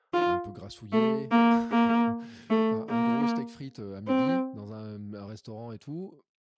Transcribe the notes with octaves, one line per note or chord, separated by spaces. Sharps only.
F4
A3
A#3
A#3
A3
A#3
C4